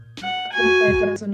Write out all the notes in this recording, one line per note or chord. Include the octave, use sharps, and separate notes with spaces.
F#5
F#4 G#5